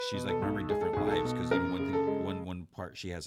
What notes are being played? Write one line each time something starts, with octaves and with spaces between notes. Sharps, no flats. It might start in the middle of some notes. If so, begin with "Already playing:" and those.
Already playing: B4
B2
A4
B1
G#3 G#4
A4
B1 G#4
G#4
A4
B2
F#2 A#4
C#3
A4
G#3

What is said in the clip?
She's like remembering different lives because you know one thing one one part she has